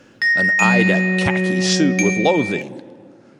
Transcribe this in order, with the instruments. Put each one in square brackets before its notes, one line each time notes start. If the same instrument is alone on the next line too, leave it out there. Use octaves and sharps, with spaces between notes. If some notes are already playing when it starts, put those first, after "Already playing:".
[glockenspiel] A#6
[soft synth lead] F#3 [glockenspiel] D#7
[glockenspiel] D7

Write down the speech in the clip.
and eyed a khaki suit with loathing.